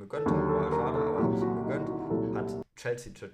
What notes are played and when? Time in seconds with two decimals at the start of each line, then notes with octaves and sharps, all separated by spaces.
0.17 A4
0.26 D#2 D3 F#3 G4
0.49 A4
0.72 A#4
0.95 A4
1.18 C2 A#2 F#3 G4
1.41 F#4
1.64 D#4
1.87 F#4
2.10 C2 A#2 F#3 A4
2.33 G4